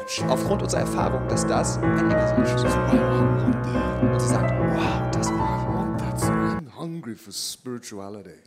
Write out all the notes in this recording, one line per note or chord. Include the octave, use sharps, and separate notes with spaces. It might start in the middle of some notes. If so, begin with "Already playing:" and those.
Already playing: C5
A2 E3
B1
A2 E3
B1 C5
A2 E3
B1
A2 E3
B1 D#5
B2
B1 C5
B2
B1
B2
B1 C5
B2
B1 C5
E5
A2 E3
G5
B1 G5
A2 E3
B5
B1 A5
A2 E3
B1
A2 E3